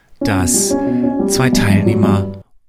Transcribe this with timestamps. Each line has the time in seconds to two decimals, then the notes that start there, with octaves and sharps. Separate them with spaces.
0.21 C#4
0.37 B2
0.54 G3
0.70 C#4
0.86 B2
1.03 C#4
1.19 G3
1.36 B2
1.53 G2
1.70 G2
1.86 F#3
2.03 G2